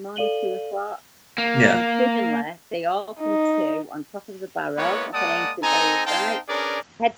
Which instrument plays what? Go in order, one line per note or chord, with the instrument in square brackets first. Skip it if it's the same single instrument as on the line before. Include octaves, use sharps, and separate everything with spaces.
[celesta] A4 D5 F5 D#7 F#7 G7
[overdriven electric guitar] A#3
[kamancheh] D#4
[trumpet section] G#3 A#3 B3 E4 B4 C#5
G#3 A#3 D5 F#5 A5 D#6
C4 D#4 A4 D#5 G#5 A#5
C4 D#4 C5 F5 G5 A5
C#4 D4 G#4 A#4 B4 D5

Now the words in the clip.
morning, two o'clock. Yeah. And suddenly they all come to on top of the barrow, like an ancient burial site, head